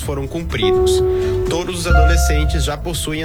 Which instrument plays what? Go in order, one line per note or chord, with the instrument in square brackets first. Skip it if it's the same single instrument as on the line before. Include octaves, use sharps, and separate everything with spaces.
[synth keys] F#4
[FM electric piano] C2 [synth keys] F5 F6